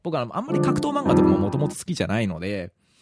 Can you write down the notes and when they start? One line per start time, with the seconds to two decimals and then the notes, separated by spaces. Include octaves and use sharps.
0.48 D3 F3 G#3 D4
1.05 F2 D#3 G3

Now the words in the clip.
僕はあんまり格闘漫画とかももともと好きじゃないので。